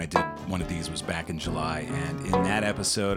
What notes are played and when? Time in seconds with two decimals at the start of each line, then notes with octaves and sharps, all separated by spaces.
0.15 D2 E4
0.60 D3 G3
1.03 E2
1.46 B2 A3
1.90 C#3
2.33 F#3 A3 B3 C#4 G4